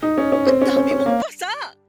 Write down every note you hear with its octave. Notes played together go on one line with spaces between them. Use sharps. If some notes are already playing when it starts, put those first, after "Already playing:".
D#4
C#4
C#4
C4
C#4
C#4
C#4
A#3